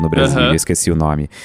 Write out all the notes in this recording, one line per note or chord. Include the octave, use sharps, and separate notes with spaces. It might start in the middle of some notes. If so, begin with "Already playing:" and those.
Already playing: A5
C#3 F3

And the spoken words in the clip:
no Brasil, Aham. eu esqueci o nome.